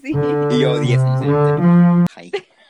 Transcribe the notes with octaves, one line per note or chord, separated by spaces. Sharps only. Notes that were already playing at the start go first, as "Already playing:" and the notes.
D3
C3
D3
F3